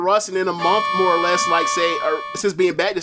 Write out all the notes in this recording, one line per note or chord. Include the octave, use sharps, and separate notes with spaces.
D5 C#6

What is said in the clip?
rust and in a month more or less like say or since being back to